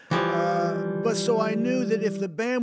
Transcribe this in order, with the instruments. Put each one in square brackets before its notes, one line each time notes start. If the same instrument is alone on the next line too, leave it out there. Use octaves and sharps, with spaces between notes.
[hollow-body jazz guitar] E3 F3 G3 D5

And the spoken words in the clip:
Uh, but so I knew that if the band